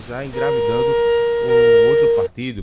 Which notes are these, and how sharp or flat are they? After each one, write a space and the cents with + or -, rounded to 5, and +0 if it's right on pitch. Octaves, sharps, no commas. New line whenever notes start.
A#4 +15
A#4 +0